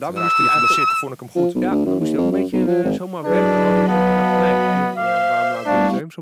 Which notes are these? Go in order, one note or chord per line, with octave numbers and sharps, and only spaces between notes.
E6
F3
B1
D2
F#2
D#2
F2
F#2
B1
F3
G#1
F#3 D4 E4 G#4 B4 D#5 B5
B3 B4 F5 A5
C5 E5 F5 C6 D6
G3 A3 B3 D4 E4 F5 C#6